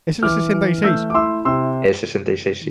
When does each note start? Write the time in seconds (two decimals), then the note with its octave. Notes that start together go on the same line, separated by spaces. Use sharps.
0.23 E3 D6 F6
0.54 E3
0.84 A3 E6 G6
1.10 D6
1.14 E4 C6 E6
1.45 C3 C6 E6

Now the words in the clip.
¿Es el 66? El 66, sí.